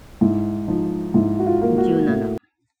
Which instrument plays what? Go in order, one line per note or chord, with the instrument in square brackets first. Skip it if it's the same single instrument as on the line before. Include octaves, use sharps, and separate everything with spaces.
[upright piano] G#2 E4
F3 D#4
G#2 E4
F#4
F4
A#3
F#4
A2